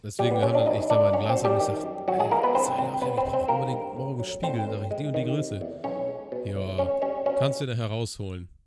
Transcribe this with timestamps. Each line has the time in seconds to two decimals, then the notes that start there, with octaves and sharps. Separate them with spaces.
0.19 C#2 G3 G4
0.31 B3 B4
0.42 G3 C#4 C#5
0.54 D4 D5
0.66 B2 D#4 D#5
0.90 C#2 D4 D5
1.13 F#2 C#4 C#5
1.29 C4 C5
1.37 F#3
1.45 G3 G4
1.60 D#3
1.84 F#2
2.08 G#1 F#3 F#4
2.19 G#3 G#4
2.31 E3 A#3 A#4
2.43 B3 B4
2.55 G2 C4 C5
2.78 G#1 C4 C5
3.02 G2 B3 B4
3.17 C4 C5
3.26 G#3
3.33 C4 C5
3.48 D#3 A#3 A#4
3.73 G2
3.96 A1
4.19 F#3
4.43 A2 C4 C5
4.67 A1
4.91 G#3
5.14 D#3
5.37 C3
5.61 E2
5.84 B1 C#4 C#5
6.08 G#3
6.32 B2
6.55 B1
6.78 C#2 C#4 C#5
7.02 G3 C#4 C#5
7.25 B2 C#4 C#5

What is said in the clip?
Deswegen, wir haben dann ich da mal ein Glas angesagt, ey, ich sag, Joachim, ich brauche unbedingt morgen Spiegel, sag ich, die und die Größe. Ja, kannst du da herausholen?